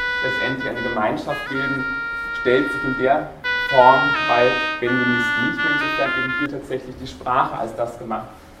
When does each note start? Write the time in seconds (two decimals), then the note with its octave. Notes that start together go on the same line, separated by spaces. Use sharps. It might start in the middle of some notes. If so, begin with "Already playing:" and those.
Already playing: B4
0.60 B4
0.75 B4
1.30 G#4
1.47 B4
1.54 A#4
1.78 A#4
3.44 B4
3.68 B4
3.80 A#4
4.16 D#4
4.87 D4
5.58 D4
5.81 D#4
6.05 F4
6.28 F4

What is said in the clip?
letztendlich eine Gemeinschaft bilden, stellt sich in der Form bei Benveniste nicht mehr, insofern eben hier tatsächlich die Sprache als das gemacht,